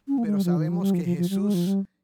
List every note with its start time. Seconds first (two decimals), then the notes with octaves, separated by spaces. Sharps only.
0.08 C#4
0.18 A#3
0.26 G#3
0.35 G3
0.44 F3
0.57 D#3
0.68 F3
0.81 G3
0.94 F3
1.05 F3
1.17 F3
1.30 G3
1.41 G#3
1.54 F3
1.67 G3